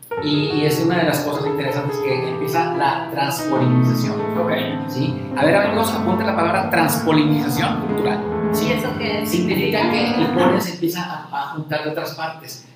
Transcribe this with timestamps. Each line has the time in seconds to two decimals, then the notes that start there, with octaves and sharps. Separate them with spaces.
0.11 A#4
0.17 F#2 A4
0.34 G#4
0.50 F#2 F#4
0.66 A4
0.81 D3
1.14 D3
1.35 G#4
1.46 C#3 A4
1.67 A4
1.78 C#3
1.89 G#4
2.10 E3 G4
2.32 G4
2.43 E3
2.53 F4
2.74 E3 E4
3.07 E3
3.39 E3 D#4
3.55 A3
3.71 E3 A3
3.87 A3
4.03 A2 G#3
4.19 A3
4.35 E3 B3
4.51 C4
4.67 D3
5.00 G2
5.31 G2 C4
5.48 B3
5.64 G2 A3
5.80 A3
5.96 G2 A3
6.17 A3
6.28 E3
6.60 E3 A#3
6.77 A#3
6.87 A#3
6.92 A2 A3
7.09 A3
7.25 D3 A#3
7.40 B3
7.56 F2 A3
7.89 C#3 G#3
8.10 G#3
8.21 E2
8.32 A3
8.43 G#3
8.53 D3 A3
8.85 G2 A3
8.97 G#3
9.10 A3
9.18 D3
9.50 D3
9.82 A2 A#3
9.97 B3
10.14 A2 B3
10.46 E3 A3